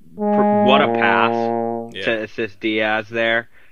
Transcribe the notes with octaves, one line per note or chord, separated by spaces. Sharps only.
G#3
A#2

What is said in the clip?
pr- what a pass Yeah. to assist Diaz there.